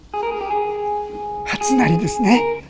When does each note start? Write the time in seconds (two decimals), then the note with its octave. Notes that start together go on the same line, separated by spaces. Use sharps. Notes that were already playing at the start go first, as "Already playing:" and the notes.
0.14 G#4
0.23 A#4
0.32 G#4
0.41 G4
0.51 G#4
1.61 G#4
2.35 A#4